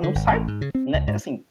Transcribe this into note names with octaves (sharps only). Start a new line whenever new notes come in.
D3
G#1
A1
G#2
C#3
C4
C#2
G#2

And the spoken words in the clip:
não sai, né? Assim,